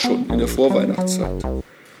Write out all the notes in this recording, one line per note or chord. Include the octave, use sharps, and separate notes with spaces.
B3
A#1
G3
F#3
F#1
C2